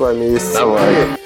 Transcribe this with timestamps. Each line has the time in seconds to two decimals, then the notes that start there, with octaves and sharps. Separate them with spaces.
0.36 F#3 A4 D#5
0.50 G2 D#5
0.79 D#3 C#4 D#4 F4
0.93 G4 A4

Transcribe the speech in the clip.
вами есть сценарий.